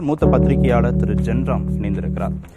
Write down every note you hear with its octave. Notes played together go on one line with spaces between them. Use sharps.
C#2 D3 F#3